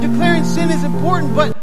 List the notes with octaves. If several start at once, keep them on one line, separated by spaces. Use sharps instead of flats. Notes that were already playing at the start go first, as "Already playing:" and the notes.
Already playing: C3 A#3
F3
F3
C3
A3